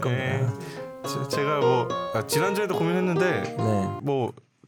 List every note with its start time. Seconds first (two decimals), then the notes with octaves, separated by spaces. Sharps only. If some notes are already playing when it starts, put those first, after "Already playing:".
Already playing: C#5
0.19 D#2
0.47 C#3
0.76 C4
1.04 C#3 C#5
1.33 G#3 C5
1.61 F3 A#4
1.90 F2 C#5
2.17 C#3
2.32 A#4
2.46 G#3
2.74 G3 G#4
3.02 D#4
3.16 G4
3.31 A#3
3.59 G2 F4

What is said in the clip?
겁니다. 제, 제가 뭐 아, 지난주에도 고민했는데 네. 뭐